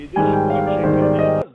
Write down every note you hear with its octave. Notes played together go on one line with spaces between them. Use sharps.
G#2 D#3 G3 G#5
G5
F5
D5
G#2 D#3 G3 C5
D5
D#5